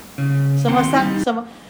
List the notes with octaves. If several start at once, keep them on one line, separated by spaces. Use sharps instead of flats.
C#3
D#2 C4 F#5 C6
G3 D#4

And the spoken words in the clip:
什么山？什么